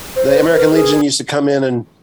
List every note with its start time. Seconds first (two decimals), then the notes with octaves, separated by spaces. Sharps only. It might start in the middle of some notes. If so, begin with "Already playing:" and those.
0.16 C5
0.35 B4
0.54 A#4
0.72 G#4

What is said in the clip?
the American Legion used to come in and